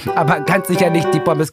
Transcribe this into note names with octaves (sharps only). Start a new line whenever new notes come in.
G4 B4
C#5
G3 G5
F#4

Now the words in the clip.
aber ganz sicher nicht die Pommes